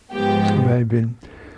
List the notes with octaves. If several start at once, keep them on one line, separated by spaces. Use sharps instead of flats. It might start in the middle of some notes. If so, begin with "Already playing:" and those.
G#2 F3 G#3 B3 G4 G5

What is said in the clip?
It may have been